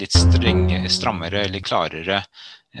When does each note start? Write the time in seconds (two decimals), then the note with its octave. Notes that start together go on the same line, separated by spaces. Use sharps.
0.15 F2
0.47 F#2